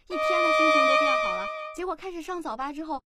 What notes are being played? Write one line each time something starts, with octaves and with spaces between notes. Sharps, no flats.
D#5 D6